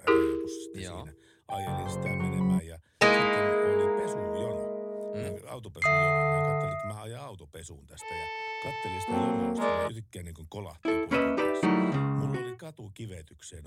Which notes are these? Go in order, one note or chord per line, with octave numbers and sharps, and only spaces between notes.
E4 G4 G#4 A#4
G5
F#1
C5
C#7
F#3
B5
G#3 A#3 D#4 E4
D3 E5 D#6 C7
A4
F#3 A#3 C4
G#3 A#4 D5
E4 A4
A#3 C#4 B4 C#5 D#5 E5
D#4 G4 B4 D5 E5
F#3 G3 A3 A#3 D#4 E4
C#2 C#3
F#4